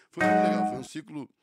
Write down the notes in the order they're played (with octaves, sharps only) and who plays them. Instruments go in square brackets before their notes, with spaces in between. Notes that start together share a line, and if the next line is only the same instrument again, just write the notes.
[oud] F#3 G#3 [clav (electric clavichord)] D#4 [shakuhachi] F#5